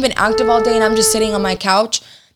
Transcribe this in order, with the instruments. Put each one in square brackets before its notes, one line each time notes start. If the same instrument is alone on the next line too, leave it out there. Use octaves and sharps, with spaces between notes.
[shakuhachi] A4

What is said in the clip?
been active all day and I'm just sitting on my couch.